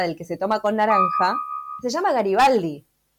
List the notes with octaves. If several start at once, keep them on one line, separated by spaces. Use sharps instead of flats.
D6 D#6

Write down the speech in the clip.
del que se toma con naranja, se llama Garibaldi.